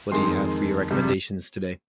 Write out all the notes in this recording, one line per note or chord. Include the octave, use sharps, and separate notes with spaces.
F2 D#3 G#3 C6
C3 G3